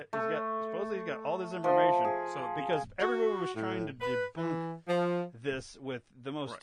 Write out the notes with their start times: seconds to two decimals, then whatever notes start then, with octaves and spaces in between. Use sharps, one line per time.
0.13 A3
1.64 F3
2.04 G#4
3.02 F#4
3.55 A2
4.01 B4
4.37 E3
4.88 F3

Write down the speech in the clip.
that. He's got supposedly he's got all this information. So the- because everybody was trying to debunk this with the most Right.